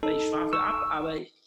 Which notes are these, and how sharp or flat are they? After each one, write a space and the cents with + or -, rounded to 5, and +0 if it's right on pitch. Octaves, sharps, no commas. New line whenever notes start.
D#4 +0 A4 +0
C#6 +0 E6 +5